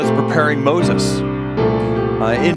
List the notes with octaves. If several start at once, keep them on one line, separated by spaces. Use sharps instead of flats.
A#2 A3 C4 G4
C2 C3 G3 D4
C2 A#2 F3 A3 A4
G4
A2 G3 G4